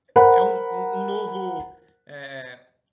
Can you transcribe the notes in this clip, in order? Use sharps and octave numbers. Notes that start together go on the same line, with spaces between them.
A#4 C5 F#5 B5